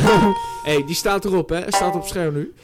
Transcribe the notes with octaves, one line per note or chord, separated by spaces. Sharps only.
A#4
G3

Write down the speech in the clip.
hey, die staat erop, hè? Staat op scherm nu.